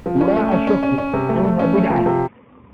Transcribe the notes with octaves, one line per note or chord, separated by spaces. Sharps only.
F3
C#4
A3
C#4
C#4
C#4
C#4
C3
A3
A3
C#4
A3
F3
C3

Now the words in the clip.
laa ashaku annaha bidca